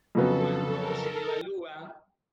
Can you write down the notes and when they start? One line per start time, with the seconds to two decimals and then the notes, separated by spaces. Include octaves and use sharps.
0.15 F2 C#3 F#3 B3 A4
0.78 A#4